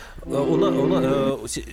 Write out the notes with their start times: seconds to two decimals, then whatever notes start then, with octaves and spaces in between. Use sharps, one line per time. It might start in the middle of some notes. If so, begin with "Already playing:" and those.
0.23 E3 C4 G4
0.99 D3 A3 C4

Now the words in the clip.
У нас, у нас,